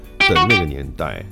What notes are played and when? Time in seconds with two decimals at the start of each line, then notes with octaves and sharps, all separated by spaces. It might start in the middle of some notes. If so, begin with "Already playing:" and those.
0.21 G4
0.36 F#4
0.51 G4